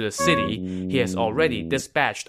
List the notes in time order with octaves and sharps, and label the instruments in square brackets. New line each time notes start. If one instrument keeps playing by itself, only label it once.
[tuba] E2 [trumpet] C#5
[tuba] F#2
E2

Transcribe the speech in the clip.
the city, he has already dispatched